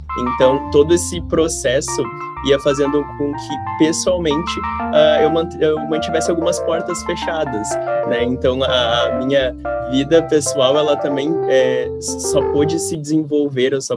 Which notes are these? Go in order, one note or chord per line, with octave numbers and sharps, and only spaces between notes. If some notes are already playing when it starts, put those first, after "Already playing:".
Already playing: D2
C6 E6
D2
A#5 D6
D4 A5 C6
F2
C4
C2
F4
C3
F4 A#5 D6
C6 E6
D3
C6 E6
C2 A#5 D6
C2
E6
D6
F4 A5 C6
A#2
E4 G5 A#5
G5 A#5
G2
A5 C6
A#3
D2
A3 A#5 D6
C6 E6
E2
A#5 D6
A#3 F5 A5
E5 G5
E2
E5 G5
F4
D3
A#3 E5 G5
D5 F5
E2
D5 F5
F4 C5 E5
A#4 D5
D3
C5 E5
A3 D5 F5
C6 E6
D2
A5 C6
D4 G5 A#5
C3 F5 A5
F4 E5 G5
D5 F5
D3
A#4 D5
E2
E2
D3 C5 E5
D5 F5
D3
C5 E5
D4
C2
E4 D5 F5
C3
E4 E5 G5
G2
C5 E5
F4 E5 G5
F5 A5
D3 E5 G5
D5 F5
F4 A4
G4
C3
G4
C4 A4
E2
C4 A4
G4 A#4
E2
A4
G2 G4